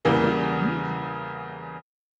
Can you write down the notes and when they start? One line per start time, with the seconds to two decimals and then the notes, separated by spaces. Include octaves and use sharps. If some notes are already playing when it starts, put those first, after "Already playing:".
0.05 E2 C#3 E3 G3 A#3